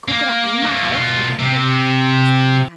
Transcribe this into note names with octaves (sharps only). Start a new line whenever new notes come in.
A#3
A3 A#3
B2 F4
C3